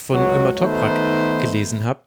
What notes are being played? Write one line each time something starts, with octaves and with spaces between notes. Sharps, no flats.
C#2 F#3 F#4
D#3 A3 B3 D#4 B4 C5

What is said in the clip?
von Ömer Toprak gelesen habe,